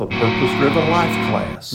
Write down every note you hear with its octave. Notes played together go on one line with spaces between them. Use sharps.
A2 F#3